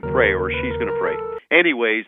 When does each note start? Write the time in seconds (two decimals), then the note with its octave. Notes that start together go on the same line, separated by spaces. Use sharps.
0.03 D#2 C#3 F#3 A#4
0.54 B4
0.71 A#4
0.89 A#4
1.06 A4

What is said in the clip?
pray or she's going to pray. Anyways,